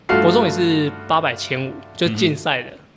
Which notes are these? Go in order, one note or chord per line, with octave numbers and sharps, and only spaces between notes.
G2 A3 F4 F#4 F6 C7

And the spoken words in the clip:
国中也是八百千五，就竞赛的、